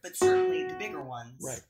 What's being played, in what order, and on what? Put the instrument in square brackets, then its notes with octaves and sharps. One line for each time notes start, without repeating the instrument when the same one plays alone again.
[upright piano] F#4